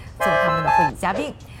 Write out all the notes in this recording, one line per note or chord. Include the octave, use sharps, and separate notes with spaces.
C5 D5 E5 G#5 C6
E6
G#5 A5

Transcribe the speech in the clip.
做他们的会议嘉宾，